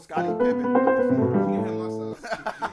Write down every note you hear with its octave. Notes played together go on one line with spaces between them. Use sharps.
F3 F4
A3 A4
B3 B4
B3 B4
B3 B4
C4 C5
C4 C5
B3 B4
C3 C4
A3
B2 B3
G2 G3
G2 G3
A2 A3